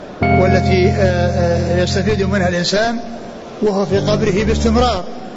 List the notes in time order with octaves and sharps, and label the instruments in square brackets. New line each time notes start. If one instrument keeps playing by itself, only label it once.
[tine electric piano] F2 C3 G#3 F5 C#7
[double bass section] G1
D2